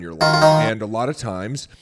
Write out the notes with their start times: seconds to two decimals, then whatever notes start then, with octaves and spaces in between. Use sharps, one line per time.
0.21 D#3 F4
0.34 F4
0.42 D#3 D#4